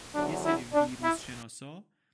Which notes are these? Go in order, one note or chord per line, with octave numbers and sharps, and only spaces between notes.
E2 D3 F#3 D4
E4
D4
E4